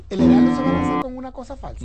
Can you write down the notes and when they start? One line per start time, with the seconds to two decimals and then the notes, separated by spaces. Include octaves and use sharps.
0.19 E2 D3
0.66 F2